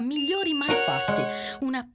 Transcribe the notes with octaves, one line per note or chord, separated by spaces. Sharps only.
F7
F#4 A#4 C#5 F#5
G#3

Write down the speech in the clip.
migliori mai fatti. Una